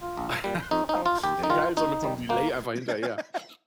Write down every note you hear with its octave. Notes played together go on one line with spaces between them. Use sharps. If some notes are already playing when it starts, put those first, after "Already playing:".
Already playing: F4
A#1
A#2 G3
F2 D#4
D#4
F3
F4
D#2 G4
D#4
D#3 G3 F4
D#2 D#4
D#3 G3
G1 A#3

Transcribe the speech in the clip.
Ey. Geil, so mit so einem Delay einfach hinterher.